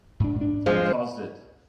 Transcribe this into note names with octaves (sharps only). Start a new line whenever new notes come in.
G#2 D4
D4
F3 G#3